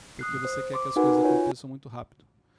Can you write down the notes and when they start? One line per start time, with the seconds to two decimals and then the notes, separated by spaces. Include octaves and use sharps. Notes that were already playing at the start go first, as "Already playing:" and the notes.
0.19 D#6 F#6 C7
0.45 C5
0.74 C6 D6
0.96 D#4 F#4 A#4 B4 F#5 G#5
1.24 F4 C#5 G#5